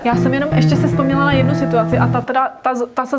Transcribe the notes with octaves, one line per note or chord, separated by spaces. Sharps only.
B2 F3
D#3
B2 F3
E3
E3
B2 E3
B2